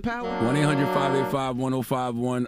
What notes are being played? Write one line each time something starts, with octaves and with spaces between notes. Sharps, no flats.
F#3 A#3 D4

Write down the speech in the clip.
Power? 1 800 585 1051.